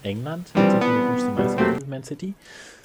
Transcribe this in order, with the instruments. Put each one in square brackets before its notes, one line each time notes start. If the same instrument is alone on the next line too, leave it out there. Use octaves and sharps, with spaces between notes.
[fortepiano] E3 D4 [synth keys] F3 G3 C4
[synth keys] B3
[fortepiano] B2 G3
[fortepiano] F#3 A#3 G4 [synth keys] A3 C4